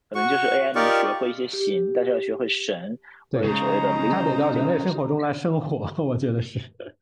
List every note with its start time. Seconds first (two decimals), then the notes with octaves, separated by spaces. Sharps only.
0.15 F#4 C#6
0.75 D#4 F4 G4 A#4 D5 C#6
1.53 G4
3.45 C#3 G#3 D#4 C5 A#5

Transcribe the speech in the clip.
可能就是 AI 能学会一些形，但是要学会神，对所谓的灵，它得到人类生活中来生活， 我觉得是。